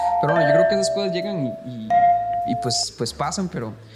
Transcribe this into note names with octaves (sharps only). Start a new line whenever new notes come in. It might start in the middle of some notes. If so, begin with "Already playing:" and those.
Already playing: F5 A5 A#5
D5
E5
F5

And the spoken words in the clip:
Pero bueno, yo creo que esas cosas llegan y, y, y pues, pues pasan, pero